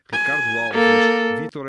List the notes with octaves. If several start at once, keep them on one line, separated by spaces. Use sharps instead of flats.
G#5
A#3 A4